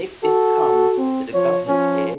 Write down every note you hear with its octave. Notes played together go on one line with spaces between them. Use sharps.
F#4 A4
C4
F3 C#5
F3 C#4